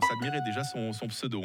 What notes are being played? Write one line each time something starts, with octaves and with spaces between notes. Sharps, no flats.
B5
F#5